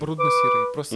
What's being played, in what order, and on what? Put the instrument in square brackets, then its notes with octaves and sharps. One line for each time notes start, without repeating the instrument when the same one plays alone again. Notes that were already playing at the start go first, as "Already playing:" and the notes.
[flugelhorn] B4 [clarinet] D6